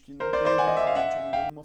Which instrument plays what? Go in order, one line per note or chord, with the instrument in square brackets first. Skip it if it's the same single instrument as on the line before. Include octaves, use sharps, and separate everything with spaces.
[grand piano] A#4 C5
C5 D5
C5 D5
F#5 G#5
D#5
E5
F5
E5 F#5
F5 G5